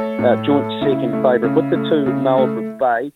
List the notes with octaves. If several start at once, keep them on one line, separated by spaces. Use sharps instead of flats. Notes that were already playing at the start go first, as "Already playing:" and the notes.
Already playing: A3 A4 C#5
A2
A3
C#3 E4
A3
C#3
A3
C#3
A3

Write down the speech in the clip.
uh, joint second favourite with the two Marlborough Bay.